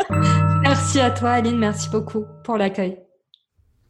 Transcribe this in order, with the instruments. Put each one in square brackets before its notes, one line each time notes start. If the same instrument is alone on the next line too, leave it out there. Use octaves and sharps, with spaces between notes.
[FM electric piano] G2 D#3 E6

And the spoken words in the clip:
merci à toi, Aline. Merci beaucoup pour l'accueil.